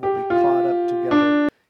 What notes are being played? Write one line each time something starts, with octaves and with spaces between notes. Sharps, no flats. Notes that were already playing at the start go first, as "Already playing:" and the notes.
G4
F4
D4